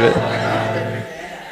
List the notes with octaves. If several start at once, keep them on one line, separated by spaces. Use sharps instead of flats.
A2 C3 F3 A4 E5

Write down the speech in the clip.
it.